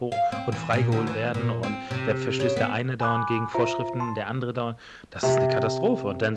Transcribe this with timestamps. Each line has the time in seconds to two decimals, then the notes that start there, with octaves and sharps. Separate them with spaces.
0.12 F5
0.32 C4
0.52 E3
0.73 A#2
0.92 D2
1.07 E3
1.34 A#2
1.63 C4
1.91 C3
2.40 C#3
2.56 B3
3.01 G#5 B5 D6 F#6
3.54 F4 C5 E5 A#5
4.00 A5 C6
5.23 C3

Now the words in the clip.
hoch und freigeholt werden. Und der verstößt der eine dauernd gegen Vorschriften, der andere dauernd. Das ist eine Katastrophe. Und dann